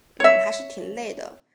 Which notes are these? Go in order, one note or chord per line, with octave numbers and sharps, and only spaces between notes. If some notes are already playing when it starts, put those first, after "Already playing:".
C#5 E5